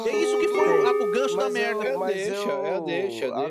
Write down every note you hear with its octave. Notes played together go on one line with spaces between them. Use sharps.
G#4
G4
G#4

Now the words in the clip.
É isso que foi o, o gancho da Mas merda. eu- mas deixa, eu- é, deixa, A.